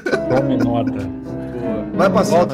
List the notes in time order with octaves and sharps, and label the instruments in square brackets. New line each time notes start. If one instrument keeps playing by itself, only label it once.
[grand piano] C#2 C#3 E3 E4
D#4
C#4
E1 D#2 D#3 C4
C2 C3 D#3
C2 C3 E3
A1 G#2 D#3 A3
G#3
E1 E2 C#3 F#3
G#3
G#3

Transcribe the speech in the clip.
Tome nota. Boa. Vai passar. Volta,